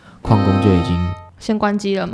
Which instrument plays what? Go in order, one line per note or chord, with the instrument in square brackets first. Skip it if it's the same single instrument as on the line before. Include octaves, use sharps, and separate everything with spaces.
[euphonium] A#2 [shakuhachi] C4 [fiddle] A4 D#5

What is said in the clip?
矿工就已经先关机了嘛？